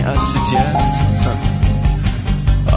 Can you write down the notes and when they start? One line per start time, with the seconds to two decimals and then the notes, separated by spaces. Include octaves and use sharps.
0.16 C#3 C6 D#6
0.36 A#5 C#6
0.46 G#3 C4
0.54 G5
0.74 C#3 F5 G#5
1.03 G#3 C4
1.31 C#3
1.61 G#3 C4